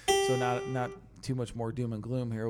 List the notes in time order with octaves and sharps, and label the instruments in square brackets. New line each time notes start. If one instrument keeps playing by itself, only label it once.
[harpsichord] G4